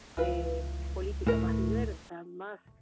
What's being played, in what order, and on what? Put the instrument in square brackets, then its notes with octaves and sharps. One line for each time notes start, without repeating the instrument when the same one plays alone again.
[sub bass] C#2 [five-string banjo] E3 F4 B4
[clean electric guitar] A2 [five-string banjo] E3 A#4